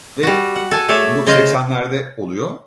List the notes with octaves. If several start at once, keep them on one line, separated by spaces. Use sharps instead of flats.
G3 F#4
F#5
A4 G#5 A5
A3 G#4 C#5 D5 E5
C#3 C5 D#5 F5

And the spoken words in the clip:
Ve 1980'lerde oluyor.